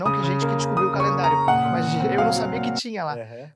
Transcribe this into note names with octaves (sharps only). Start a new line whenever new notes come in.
C#3 D#6
C#3
A#3
C#3
C#3 D#6
C#3
C#6
A#3
A#5
C#3
A#2 F#5
A#2
A#2
C4
F#3 F5
F#3
A#2